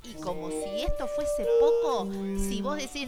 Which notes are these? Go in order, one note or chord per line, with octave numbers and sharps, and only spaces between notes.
D#3
D5
A#4
G3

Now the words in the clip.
Y como si esto fuese poco, si vos decís